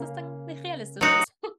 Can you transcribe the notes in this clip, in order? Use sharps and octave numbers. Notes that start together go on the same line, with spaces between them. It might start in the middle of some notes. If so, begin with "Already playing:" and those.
Already playing: C#3 A#3
F#3 D#4 F#4